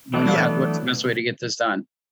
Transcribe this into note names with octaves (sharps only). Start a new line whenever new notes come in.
E3 F#3 A3 B3 D4